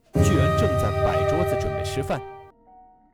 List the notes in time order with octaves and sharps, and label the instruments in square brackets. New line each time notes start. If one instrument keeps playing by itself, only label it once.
[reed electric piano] E2 G2 C#3 [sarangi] G4 [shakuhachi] D#5